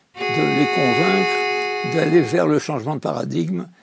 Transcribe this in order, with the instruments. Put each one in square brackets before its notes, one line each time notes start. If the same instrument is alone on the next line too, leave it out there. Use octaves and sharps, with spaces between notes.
[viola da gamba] F#4 G#4